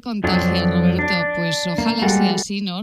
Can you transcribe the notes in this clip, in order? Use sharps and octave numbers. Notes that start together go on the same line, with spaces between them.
F2 F3 F#3 D4
D4
A#3
G3 G#3 F#4 A4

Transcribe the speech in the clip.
contagia, Roberto. Pues ojalá sea así, ¿no?